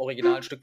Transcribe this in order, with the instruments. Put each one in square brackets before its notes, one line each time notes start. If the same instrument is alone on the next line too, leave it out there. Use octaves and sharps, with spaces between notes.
[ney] F4